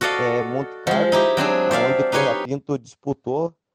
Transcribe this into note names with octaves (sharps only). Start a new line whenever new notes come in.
F#4 A4 D5 D#5 F5
F3 G#3
D#4 E4 G4
F#3 C4 D4 G#4
C5 D5 E5 F5
D#4 G4 B4 C#5 G#5 C6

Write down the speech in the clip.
é, Monte Carlo, aonde Correia Pinto disputou